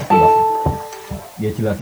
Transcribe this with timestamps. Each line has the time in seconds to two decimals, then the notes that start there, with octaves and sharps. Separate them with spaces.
0.10 A4 A5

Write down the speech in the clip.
khilaf. Dia jelas